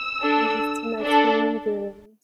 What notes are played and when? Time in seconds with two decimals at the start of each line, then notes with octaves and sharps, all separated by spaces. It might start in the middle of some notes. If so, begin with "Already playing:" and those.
Already playing: E6
0.22 D4 A4
1.03 D4 A4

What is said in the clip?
des estimations de,